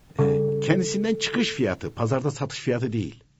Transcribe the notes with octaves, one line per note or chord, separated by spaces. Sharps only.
C#3 G3 A4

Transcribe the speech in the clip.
Ee, kendisinden çıkış fiyatı, pazarda satış fiyatı değil.